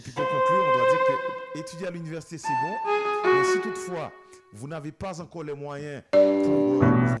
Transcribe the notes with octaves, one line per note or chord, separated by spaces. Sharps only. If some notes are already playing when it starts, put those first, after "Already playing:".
C5
A5
G#4
F#4
G2 D5
A1 B2